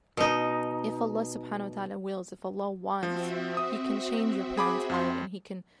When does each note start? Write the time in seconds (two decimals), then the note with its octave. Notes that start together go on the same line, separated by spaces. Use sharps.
0.17 B2 D#4
3.03 F3 C4 F#4 E5
3.57 D#6
4.57 G#4 B5 D6
4.90 F2 C6